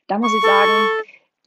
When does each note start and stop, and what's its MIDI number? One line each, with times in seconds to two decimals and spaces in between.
0.24 0.91 85
0.43 1.00 69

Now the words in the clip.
Da muss ich sagen,